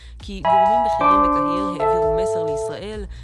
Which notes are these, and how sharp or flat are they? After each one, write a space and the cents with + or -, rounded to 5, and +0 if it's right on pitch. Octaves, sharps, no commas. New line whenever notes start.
E5 +0 G#5 +0 B5 -35
D4 -20 C5 -15 D6 +0
A4 +0 E5 +15